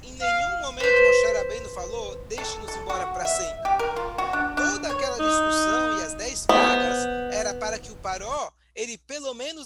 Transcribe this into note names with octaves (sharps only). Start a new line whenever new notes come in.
F5
B4 C5
A4
A4
F#4
E5
G4
A#4
F4
F#4
D4
D4
C#5
D#4
B3 C5